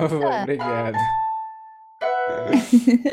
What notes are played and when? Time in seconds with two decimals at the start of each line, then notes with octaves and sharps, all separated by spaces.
0.59 G#4 F5 B5
0.94 A5
2.01 B4 E5 F#5